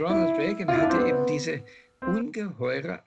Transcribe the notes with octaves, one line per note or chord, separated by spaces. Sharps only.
E4
F4
E4
D4
C4
B3
C4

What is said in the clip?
Ronald Reagan hatte eben diese ungeheure